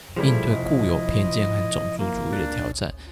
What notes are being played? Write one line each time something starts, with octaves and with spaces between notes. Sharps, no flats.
C#3 F3 G3 A3 E4 C5
F1 D#5
A#3
D4